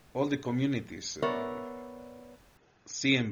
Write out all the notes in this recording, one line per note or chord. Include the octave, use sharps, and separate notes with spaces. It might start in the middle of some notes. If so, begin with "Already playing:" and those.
B3 A#4 C#5 D5 E5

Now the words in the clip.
all the communities uh, seeing